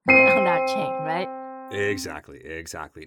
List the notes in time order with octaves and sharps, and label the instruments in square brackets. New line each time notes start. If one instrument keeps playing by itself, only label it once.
[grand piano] C4 C7 D#7